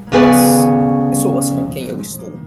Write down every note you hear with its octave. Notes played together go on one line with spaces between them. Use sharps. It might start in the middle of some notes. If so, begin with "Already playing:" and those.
D2 C#3 B3 G#4 B4 D5